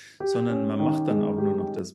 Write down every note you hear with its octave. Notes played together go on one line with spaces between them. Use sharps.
G4
C#4
D#3
G#3
G4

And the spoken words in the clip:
sondern man macht dann auch nur noch das,